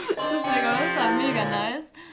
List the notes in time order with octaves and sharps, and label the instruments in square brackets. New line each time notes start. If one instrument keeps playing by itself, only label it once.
[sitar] C4 D4 [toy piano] D#5 C6
[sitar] C3 C#4 D4 [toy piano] G5
[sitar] C3 F3 A3
[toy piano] E4 C5
[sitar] A#2 D3 [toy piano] C#5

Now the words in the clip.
Deswegen, aber es war mega nice.